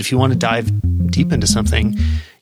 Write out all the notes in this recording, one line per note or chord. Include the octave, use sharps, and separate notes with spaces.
G#2
F3
A#3
G#2
F2
F3
F3
F1
G#3
D#2
G#3
D#2